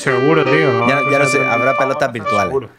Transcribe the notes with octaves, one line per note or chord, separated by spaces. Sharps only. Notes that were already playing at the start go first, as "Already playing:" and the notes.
G4
C4 D#4 G4
D5
D5